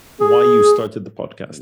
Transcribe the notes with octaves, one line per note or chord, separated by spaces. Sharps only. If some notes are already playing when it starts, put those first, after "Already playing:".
G#4